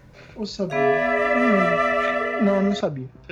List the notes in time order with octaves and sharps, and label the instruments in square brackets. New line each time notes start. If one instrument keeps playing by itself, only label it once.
[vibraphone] B3 G#4 F5 [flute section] D5 E5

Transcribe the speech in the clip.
Ou sabia? Não lembro. Acho que não, não sabia.